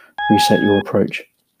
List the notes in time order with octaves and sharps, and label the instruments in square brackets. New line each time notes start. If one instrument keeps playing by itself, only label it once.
[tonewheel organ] G#5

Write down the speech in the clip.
reset your approach.